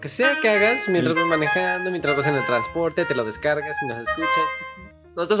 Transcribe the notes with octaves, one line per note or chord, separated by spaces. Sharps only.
D#4
G#4
C5
D#5
G#5
F5
G#5
C5
A#4
G#5
G#5
D#5
C5